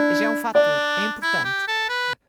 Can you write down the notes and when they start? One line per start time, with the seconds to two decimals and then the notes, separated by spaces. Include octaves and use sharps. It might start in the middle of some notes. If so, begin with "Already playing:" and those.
Already playing: D4 E4
0.55 D4 D5
1.22 E4
1.44 G4
1.67 A4
1.89 B4